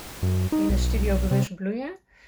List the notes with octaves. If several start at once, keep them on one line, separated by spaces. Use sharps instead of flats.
F#2
D#4
B1
C3